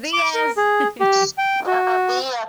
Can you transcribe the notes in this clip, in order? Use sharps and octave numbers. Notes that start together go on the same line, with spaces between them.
D6
A#4
G#4
G4
G5
F#4